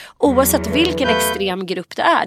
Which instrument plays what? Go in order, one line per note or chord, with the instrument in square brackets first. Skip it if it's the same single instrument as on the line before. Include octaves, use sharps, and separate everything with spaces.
[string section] E2 F#3
[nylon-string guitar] D3 E3 B4
[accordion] A3 B4 G6 [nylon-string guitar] B3 G4 F5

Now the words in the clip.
Oavsett vilken extrem grupp det är.